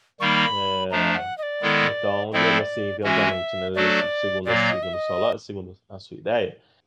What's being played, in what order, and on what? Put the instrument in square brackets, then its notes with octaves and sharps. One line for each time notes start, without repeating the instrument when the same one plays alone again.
[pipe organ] D#3 G3 A#3 D#4 [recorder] B5 C#6
[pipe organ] F3 A3 D4 [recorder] A#5
[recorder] F#5
D#5
D5
[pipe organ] D#3 G#3 B3 E4 A4
[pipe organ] F3 A3 C4 E4 A4 [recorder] D5 D#5
[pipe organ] E3 G#3 C#4 F#4 [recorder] E5
[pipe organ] F#3 A3 D4 F#4 A4 [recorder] D5
[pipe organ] A#2 F#3 A#3 [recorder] D5
[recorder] D#5
E5
D#5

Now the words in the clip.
É, então, deve ser eventualmente, né, segundo a segundo, solo, segundo a sua ideia,